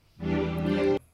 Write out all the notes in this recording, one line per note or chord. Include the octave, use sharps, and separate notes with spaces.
E2 E3 G3 D4 G4
G3 D4 G4 C5